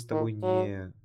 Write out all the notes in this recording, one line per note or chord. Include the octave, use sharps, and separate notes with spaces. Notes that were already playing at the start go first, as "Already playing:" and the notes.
D#3
F#3